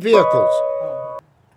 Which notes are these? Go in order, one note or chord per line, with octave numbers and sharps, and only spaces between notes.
B4 C#5 D#5